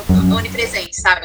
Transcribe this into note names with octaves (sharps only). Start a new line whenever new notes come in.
F#2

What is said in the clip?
onipresente, sabe?